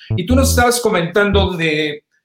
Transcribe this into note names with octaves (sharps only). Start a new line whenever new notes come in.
A2
E2
E2